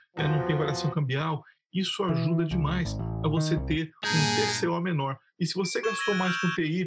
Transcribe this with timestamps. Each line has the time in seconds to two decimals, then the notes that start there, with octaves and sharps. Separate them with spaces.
0.17 E2 F3 F#4 G6
2.09 E3
2.51 C#2
2.85 G#1
2.99 A1
3.37 D#3
3.57 C2
4.04 G2 A#2 G#3 G#4 A5 A#5 G6
5.64 D7
5.83 C#6 G#6 E7 G7
5.99 E6 G#6 A#6 D#7 G7
6.12 F#6 D7
6.25 E6 F6 G6 D7 F7
6.39 E7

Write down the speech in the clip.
é, não tem variação cambial. Isso ajuda demais a você ter um TCO menor. E se você gastou mais com TI,